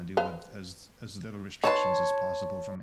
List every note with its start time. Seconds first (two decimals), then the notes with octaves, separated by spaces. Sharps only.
0.17 B4 C5 F5
1.64 D#4 B4 C#5 A5 C6